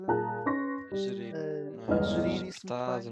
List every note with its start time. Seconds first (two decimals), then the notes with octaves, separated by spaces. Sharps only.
0.08 A#2 F4 G#4 A5 A#5 F#6
0.46 C#4 B4 C6 C#6 A#6
0.92 G3
1.88 G1 E2 G#3 B3 D#5 F6